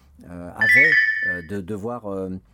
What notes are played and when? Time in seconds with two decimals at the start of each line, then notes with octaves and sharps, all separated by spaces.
0.61 A6
0.69 B6
0.77 C#7
0.84 A#6
0.92 A6